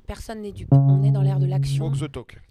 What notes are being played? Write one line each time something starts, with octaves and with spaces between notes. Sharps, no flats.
C#3